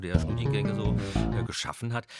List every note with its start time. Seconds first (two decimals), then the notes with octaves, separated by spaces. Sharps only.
0.14 D#2
0.29 A#2
0.45 C#3
0.65 G3
0.85 A#1
0.98 G2
1.15 A1
1.32 A#2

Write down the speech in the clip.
der Studiengänge so äh, geschaffen hat.